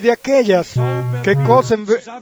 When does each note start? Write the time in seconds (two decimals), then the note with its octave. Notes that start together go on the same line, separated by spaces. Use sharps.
0.76 B2
1.33 C#3
1.45 B2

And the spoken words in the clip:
de aquellas que cosen